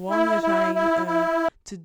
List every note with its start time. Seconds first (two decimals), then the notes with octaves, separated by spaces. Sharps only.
0.10 E4
0.43 E4
0.75 E4
1.07 E4